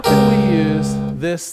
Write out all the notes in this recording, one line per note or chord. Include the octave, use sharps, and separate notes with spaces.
C#2 G4 A#4